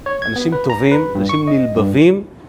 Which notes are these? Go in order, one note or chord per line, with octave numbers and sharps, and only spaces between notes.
C#5
G#6
B3
B4
A#5
B4
G2
C#6
D#5
G2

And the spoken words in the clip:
אנשים טובים, אנשים נלבבים,